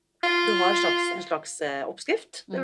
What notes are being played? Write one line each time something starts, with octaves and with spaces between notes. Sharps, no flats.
F4